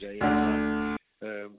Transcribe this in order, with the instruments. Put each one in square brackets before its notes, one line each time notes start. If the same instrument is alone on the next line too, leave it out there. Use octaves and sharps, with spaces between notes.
[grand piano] D2 D3